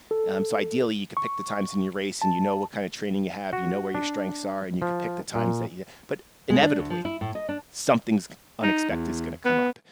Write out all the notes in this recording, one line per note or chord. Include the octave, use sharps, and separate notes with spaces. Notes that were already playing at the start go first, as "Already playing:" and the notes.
A4
C#6
A5
F#4
D4
F3
A#2
G#3
D4
D2
F3
E4
A2
D#5
D4
D#4
E2
B3